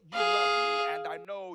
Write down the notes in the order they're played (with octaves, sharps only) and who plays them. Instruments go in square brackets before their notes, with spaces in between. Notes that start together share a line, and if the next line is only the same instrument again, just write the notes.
[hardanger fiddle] G#4 F5